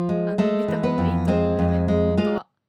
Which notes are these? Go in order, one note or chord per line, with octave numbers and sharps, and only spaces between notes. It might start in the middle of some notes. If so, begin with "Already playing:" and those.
Already playing: F3 F4
G#3
G#3 A3 A4
E3
B3 B4
F2
G#3 C4 C5
F2
G#3
G#3 F4 F5